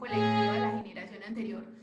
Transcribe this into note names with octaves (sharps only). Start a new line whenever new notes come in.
A2 G#4